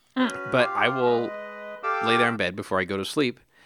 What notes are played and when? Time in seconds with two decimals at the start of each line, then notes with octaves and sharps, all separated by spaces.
0.20 C#4 F#4 B4
0.59 F4 G4 F5
1.06 G#3 B4 D#5
1.83 G4 A4 F5 G5 D6 E6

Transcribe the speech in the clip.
but I will lay there in bed before I go to sleep